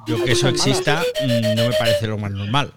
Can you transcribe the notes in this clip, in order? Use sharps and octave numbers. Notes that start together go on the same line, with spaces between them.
D#4
F4
F4
G#4
F#4
G#4
D5
B4
D#5
D5
D#5
D5
D#5
D5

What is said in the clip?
Yo que eso exista mm, no me parece lo más normal.